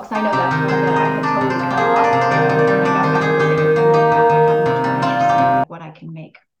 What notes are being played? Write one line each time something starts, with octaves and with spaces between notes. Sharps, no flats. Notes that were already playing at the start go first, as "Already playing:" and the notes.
D#4 G4
C3 G4
D#3 A#4
G#3 C5
D#4
D#5
C3
D4 D5
C3
C5
F3
G4
A#3 G#4
D4 D#5
D5
C3
C5
D#3 D5
D#3
D5
G3
D4 D5
D#3 C5
G4
D#3 G#4
D#3 G4
D#3
A#3
D#4 G4
D#3
D#3
D#4
C3
G3
C4 F4
D#4
G4
C3